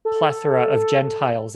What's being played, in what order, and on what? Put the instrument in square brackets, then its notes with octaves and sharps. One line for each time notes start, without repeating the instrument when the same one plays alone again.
[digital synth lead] A4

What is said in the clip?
plethora of Gentiles